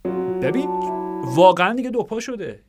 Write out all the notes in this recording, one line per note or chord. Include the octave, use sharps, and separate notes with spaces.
F#3 F4
D4
E4
C#4